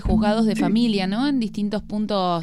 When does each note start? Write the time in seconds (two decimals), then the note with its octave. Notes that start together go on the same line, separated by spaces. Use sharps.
0.05 E3 A3